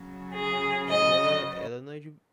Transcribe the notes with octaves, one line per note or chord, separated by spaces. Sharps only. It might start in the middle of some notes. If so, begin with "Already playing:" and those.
Already playing: C#3 F#3
G#4
D#5